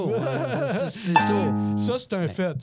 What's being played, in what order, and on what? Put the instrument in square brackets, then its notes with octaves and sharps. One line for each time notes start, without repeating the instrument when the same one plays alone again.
[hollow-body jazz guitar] G#2 G5 A5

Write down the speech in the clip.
Ouais, c'est- ça. Ça, c'est un fait.